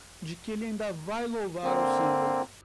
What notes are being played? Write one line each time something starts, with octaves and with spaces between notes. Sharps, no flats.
D3 A#3 C4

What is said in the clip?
de que ele ainda vai louvar ao Senhor.